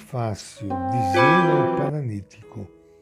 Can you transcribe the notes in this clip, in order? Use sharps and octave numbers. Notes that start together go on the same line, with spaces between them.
C4
F4 C5 G#5 B5 D6 G6
E3 F#3